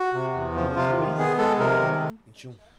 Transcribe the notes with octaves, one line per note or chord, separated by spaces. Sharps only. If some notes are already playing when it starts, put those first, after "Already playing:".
Already playing: F#4
C3
E2
F3
C3 F4
D#3
B3 G#4
G#3 A4
C3 A#4
D#3